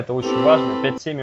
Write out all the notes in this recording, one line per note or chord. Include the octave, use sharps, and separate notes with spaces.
A2 B3 C4 G4 A4 B4 F7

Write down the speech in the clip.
это очень важная. 5-7